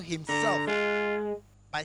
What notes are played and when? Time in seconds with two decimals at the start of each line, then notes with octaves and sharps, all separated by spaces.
0.29 D3 A#5
0.67 G#3 F4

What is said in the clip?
himself, but